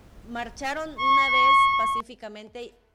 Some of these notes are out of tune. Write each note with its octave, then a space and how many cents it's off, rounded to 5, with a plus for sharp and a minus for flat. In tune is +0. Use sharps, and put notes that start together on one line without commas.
C#6 -25